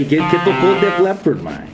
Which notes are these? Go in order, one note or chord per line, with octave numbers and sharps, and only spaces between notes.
F3
C3
F3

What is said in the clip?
¿Y qué, qué tocó Def Leppard, man?